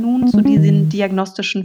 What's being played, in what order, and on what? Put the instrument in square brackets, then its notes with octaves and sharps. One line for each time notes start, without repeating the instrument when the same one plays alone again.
[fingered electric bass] B3
G#3
C#4
D#3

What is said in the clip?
nun zu diesen diagnostischen